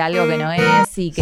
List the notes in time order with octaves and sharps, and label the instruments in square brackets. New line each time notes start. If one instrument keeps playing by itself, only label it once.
[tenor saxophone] A#3
[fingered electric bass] E3 A3 [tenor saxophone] B3 [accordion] A#4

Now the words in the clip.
algo que no es y que...